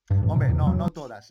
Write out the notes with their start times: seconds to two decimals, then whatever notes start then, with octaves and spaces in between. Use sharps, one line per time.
0.10 G2
0.23 A1
0.36 C3
0.49 E2
0.67 F#3